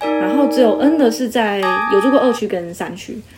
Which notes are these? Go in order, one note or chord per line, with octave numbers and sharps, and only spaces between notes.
D#4 A#4 D5 G#5
G#5 A5 D6 D#6 G#6 A#6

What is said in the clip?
然后只有 N 的是在有住过二区跟三区，